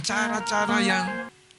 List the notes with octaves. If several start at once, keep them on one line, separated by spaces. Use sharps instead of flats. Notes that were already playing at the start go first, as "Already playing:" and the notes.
A#3
A#4
A#3
G#5
C5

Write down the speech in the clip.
cara-cara yang